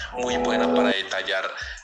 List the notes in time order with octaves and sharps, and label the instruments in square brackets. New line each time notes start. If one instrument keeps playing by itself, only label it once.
[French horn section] E2 B2 G#3 B3 [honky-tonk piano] F#5 A5
[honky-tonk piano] E5 G#5
A4 C#5
B4